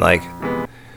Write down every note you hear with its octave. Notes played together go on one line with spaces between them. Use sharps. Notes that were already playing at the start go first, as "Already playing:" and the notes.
F2
C3 E3 G#3 B3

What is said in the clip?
Like,